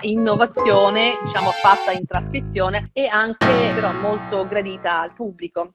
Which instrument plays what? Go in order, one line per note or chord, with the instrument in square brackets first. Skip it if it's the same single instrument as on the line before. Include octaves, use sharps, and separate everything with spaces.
[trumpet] C#5
[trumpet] G#4 [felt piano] B4 C6
[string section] A4 F5 G5
[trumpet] F#4
[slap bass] G#1
[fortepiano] B1 A2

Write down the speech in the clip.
innovazione, diciamo, fatta in trascrizione e anche però molto gradita al pubblico.